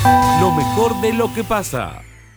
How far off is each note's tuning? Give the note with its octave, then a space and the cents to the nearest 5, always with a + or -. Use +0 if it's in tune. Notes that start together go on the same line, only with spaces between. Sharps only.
B3 +0 G5 +0 B5 +0